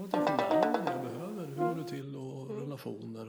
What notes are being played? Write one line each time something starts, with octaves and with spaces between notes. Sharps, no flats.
F3 D4
G3
G3
F#3 D#4
D3
E3
F3
F4